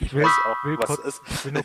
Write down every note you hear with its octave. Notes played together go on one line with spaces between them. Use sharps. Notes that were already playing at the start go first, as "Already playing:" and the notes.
B5 C#6 D#6 E6 G6 B6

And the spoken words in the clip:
Ich, ich will, weiß auch, was kurz, es ist. Ich will nur